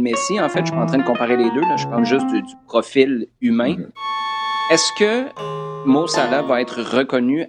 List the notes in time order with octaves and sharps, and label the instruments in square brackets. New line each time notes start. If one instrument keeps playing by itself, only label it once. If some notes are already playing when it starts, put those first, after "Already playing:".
[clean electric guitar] C#5
F4
E3
E3
F4
D#5
F#4
A#3
A5
C#2
A#3
C4
[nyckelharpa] A5 C#6
[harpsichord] D#2 G#3 [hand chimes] C6 D6
[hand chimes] A#4 C6 D#6
[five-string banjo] A#3 F4 A5
[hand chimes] D#5 C#6